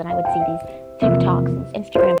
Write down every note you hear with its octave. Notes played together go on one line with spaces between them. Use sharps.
F5
G5
E5
E2 C3 F3 A#3 E5
C5